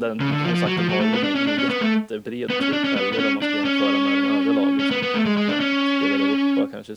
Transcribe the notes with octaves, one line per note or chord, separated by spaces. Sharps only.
C#3
D3
F3
F3
F#3
F3
F#3
A3
B3
D4
C#4
D4
C#4
B3
A3
B3
C#4
D4
C#4
B3
B3
C#4
D4
C#4
C#4
B3
B3
A3
G#3
G#3
D4
C#4